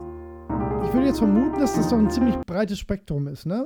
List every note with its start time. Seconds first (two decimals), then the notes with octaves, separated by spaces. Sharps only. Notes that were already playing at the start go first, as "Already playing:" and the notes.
Already playing: D#2 F4
0.49 C2 A#2 G#3 D#4
0.60 G4
0.71 G#4
0.81 G4
0.97 F4
1.12 D#4
1.22 D4
1.36 F4
1.43 D#4
1.53 G4
1.64 G4
1.74 D#2 D3 F3 D#4
2.05 F4
2.21 C4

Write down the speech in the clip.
ich würde jetzt vermuten, dass das doch ein ziemlich breites Spektrum ist, ne?